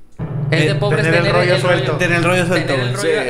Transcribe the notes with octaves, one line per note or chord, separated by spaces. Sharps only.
B2 D3 E3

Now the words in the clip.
Es de Eh, pobres tener el rollo suelto. tener el rollo suelto, Tener el rollo Sí.